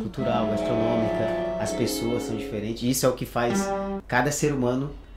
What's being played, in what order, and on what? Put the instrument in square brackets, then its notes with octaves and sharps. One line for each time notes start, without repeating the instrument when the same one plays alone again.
[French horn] G#2 [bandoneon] F#3 E5 [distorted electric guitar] G#3 A3
[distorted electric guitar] D5 G#5
[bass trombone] F3
[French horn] G#2 [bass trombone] C#3 [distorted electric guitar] A4
[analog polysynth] G3